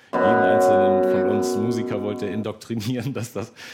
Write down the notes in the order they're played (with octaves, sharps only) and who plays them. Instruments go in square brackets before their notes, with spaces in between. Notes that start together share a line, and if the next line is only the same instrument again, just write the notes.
[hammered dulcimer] F#2 B2 B5